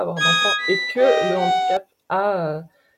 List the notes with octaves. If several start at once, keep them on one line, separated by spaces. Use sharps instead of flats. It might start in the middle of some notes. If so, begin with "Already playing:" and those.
D#6 G#6
B6
G4 D#5
F#5